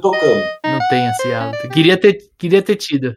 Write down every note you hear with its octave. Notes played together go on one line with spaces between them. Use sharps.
D#5
D#4
F#5
C5
C#4
D5
G4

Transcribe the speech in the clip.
tocando. Não tem esse hábito. Queria ter, queria ter tido.